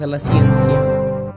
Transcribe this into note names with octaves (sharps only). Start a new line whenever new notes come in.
G1 G2 B2 D3 G3 C4